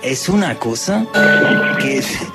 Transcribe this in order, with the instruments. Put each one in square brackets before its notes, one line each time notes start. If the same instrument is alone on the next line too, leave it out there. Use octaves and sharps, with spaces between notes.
[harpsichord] D3 G#3 [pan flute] F#6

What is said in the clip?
es una cosa que,